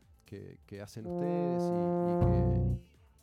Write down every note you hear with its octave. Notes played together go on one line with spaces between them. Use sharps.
F3
B1 F#2 B2